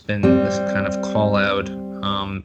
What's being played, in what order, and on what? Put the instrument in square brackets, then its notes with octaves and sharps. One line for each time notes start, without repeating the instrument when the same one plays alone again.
[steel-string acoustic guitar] G3 C4